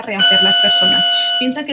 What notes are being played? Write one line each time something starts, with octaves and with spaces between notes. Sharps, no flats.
F5 F#6